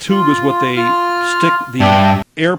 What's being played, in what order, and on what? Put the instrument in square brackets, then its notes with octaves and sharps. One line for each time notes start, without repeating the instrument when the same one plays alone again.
[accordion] F4
F4 F6
[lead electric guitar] G2 [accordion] D4 E5 G5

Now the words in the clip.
tube is what they stick the air